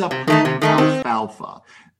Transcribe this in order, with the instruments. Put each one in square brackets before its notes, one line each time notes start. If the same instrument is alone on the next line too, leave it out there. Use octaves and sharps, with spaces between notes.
[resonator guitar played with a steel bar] C3
D#3 A3 D#4
C3
D#3 A3 D#4
[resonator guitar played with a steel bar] D#3 [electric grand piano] C4